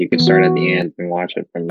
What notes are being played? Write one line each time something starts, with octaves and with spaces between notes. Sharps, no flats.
B3
E3
F#4